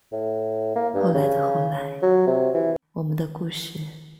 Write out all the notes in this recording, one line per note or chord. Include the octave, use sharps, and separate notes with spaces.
A2
A#3
G2
C#3
F#3
C3
E3